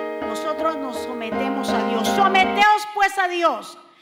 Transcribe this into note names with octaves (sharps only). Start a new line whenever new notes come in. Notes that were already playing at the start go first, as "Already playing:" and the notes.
Already playing: A#3 D#4 G#4 D#5
A#3 D#4 G#4 D#5
A#3 D#4 G#4 D#5
A#3 D#4 G#4 D#5
G#3 C4 G4 A#4 F5
G#3 C4 G4 A#4 F5
G#3 C4 G4 A#4 F5
G#3 C4 G4 A#4 F5